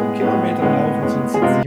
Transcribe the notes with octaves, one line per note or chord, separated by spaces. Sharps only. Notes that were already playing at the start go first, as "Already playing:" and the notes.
Already playing: A2 G#3 B3 G#4
A2 G#3 B3
A2 G#3 B3
A2 G#3 B3
G#4
C3 G#3 B3 F4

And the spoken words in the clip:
einen Kilometer laufe und sonst sitze ich